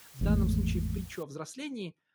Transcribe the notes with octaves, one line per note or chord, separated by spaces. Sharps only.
G#1 E2 A2